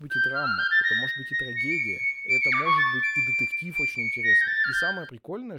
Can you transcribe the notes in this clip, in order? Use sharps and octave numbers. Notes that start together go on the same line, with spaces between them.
G6
F6
E6
F6
G6
A6
A#6
A#6
C#7
D7
C#7
D7
C#7
D6
C#6
A6
D7
D7
D7
C#7
A#6
G6
A6
F6
G6